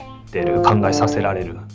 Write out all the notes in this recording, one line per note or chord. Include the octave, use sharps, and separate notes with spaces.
F3
D3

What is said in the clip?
てる考えさせられる